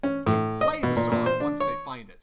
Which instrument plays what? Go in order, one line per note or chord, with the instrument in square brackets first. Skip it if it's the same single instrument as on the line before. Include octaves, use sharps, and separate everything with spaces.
[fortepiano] C#4
A2
D#5
B2
A#2
A#2
C5
D4
C#5